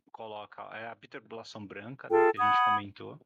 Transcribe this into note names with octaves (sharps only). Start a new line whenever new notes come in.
F4 G#4 A4 G5
F#5 B5 D#6 G#6